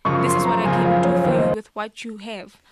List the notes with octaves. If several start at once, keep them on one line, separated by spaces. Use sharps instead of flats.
F#2 C#3 F3 C#6
C6
A#5
F#2 C#3 F3 G#5
F5
C#5
D#2 D#3 A#3 C5
D#5